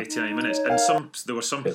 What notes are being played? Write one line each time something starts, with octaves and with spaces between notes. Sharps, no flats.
D#4
D#4
C#5
A#4 F5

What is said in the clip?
Eighty nine minutes, and some there were some yes.